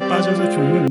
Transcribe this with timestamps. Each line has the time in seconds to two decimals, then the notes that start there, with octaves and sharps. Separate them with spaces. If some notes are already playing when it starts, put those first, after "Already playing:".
Already playing: G3 C4 G4 D5
0.37 G#3 C4 F4